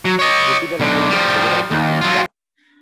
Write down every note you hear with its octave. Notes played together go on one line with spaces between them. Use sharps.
F#3
C#5 D#5
B1 D3
F3 G3
D#2
F#3 F4